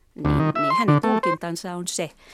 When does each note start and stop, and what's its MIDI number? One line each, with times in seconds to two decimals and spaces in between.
0.25 0.39 38
0.39 0.50 51
0.55 0.70 76
0.70 0.82 84
0.88 0.98 50
1.03 1.19 57
1.23 1.34 72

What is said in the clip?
niin, niin hänen tulkintansa on se,